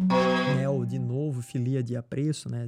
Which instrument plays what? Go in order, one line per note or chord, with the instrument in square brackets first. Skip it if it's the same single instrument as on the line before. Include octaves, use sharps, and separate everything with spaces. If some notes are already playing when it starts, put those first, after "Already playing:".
Already playing: [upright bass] F#3
[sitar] B2